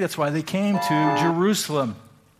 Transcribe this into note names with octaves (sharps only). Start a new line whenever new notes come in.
G3 F5 A5 B5
D4 G#4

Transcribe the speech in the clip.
That's why they came to Jerusalem.